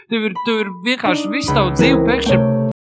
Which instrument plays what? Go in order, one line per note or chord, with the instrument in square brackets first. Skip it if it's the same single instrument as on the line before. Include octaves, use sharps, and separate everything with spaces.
[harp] B5
D4 D#4 D#5
C#2 B5
[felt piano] E3 C4 [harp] G#4 A#4 B4
[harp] C3 G5 [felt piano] A3 A4 C#5